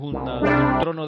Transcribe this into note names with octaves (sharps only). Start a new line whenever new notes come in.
C2
C3 G3 D4